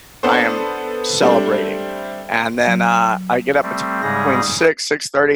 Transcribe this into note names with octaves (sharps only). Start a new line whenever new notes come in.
B3 D4 A4 C5
G3 A3 C4 D4
F#3
G3 A3 C4
G#2 C#3 G3 G#3 G#4 A#6